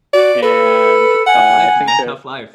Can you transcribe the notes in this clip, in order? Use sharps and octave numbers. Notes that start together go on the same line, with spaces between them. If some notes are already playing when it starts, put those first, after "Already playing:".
F#4 D5
A4 B4
F#5 G#5
A#5